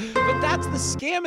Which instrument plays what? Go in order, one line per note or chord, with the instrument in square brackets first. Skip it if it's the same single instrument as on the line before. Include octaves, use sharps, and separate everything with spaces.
[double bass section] F2 C#3 [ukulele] C5